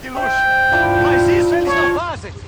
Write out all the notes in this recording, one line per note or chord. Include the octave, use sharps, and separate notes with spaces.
C5 E5 G5
D4 E4 F4
F3 C#5 F5 E6